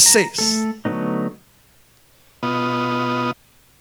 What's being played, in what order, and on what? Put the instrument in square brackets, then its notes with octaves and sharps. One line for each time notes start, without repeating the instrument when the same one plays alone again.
[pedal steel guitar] A#5
A3 A4
D3 F#3 A3 B3 D#4
[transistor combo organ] B2 B3 F4 D#5